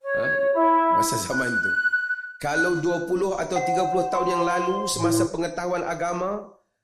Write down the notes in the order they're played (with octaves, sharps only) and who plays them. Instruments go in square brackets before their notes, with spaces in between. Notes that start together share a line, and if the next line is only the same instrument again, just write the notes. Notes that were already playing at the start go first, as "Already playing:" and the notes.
[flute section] C#5
E4
F#6
F#6
[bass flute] C5 [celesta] F#5
[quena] C6
[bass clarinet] A2